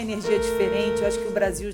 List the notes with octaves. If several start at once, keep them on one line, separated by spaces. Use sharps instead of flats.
A3 A#4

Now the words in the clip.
energia diferente. Eu acho que o Brasil